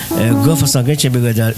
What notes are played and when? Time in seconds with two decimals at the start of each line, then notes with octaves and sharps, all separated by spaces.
0.11 E4
0.30 C#4